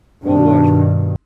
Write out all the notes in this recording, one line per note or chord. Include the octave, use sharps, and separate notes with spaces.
G2 B2 D#3 D4